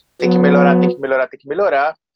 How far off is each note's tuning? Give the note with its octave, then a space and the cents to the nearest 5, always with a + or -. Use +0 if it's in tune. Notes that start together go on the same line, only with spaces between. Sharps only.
F#3 -40 B3 +10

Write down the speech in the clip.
ter que melhorar, ter que melhorar, ter que melhorar.